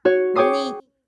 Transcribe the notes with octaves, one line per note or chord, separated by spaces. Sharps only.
F#4 C#5
G#4 C#5 G5 D6 D#6 C7